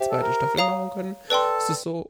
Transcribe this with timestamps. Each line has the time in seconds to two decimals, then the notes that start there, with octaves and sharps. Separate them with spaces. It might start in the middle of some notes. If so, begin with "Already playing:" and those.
Already playing: G4 C5 E5 G5
0.11 A4
0.21 A#4
0.57 C#5 F5 A#5 D#6
1.30 A4 B4 D5 G5 C6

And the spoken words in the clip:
zweite Staffel machen können, ist das so,